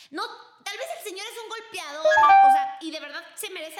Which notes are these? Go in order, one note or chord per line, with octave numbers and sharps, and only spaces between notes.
D#5
G#6
A5
D6
G5